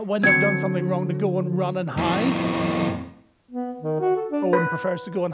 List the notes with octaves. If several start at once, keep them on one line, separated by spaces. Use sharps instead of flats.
D3 F#3 C4 G#6 C#7
F2 A2
B3
D#3
F#4
A4
D4
B4